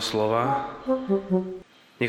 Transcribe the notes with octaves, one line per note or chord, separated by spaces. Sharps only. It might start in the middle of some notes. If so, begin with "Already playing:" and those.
C#4
C4
G3
F#3